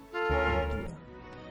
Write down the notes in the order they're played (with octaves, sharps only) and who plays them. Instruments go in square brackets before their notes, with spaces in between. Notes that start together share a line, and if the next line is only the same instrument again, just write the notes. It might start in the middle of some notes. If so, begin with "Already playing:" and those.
[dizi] F4 [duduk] A4
[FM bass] D2 [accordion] C#4 A#4